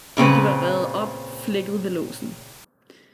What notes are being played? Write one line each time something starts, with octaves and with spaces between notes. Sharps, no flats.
A#2 C#3 C4 B4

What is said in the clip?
men de var revet op, flækket ved låsen.